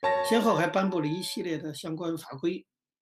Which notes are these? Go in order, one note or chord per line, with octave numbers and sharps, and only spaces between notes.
C#5 A5 A#6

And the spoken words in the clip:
先后还颁布了一系列的相关法规，